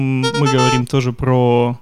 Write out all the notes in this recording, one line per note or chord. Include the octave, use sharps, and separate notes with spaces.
A#4
A#4
A4
A4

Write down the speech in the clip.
мы говорим тоже про...